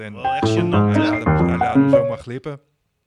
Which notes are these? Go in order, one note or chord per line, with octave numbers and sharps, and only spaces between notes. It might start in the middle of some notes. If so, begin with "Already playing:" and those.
G5
A2
F3
G#2
D#4
C7
D#2
F2
F#5
C#3
C#5